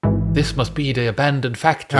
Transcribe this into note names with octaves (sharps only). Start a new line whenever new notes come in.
G#1 G#2 E3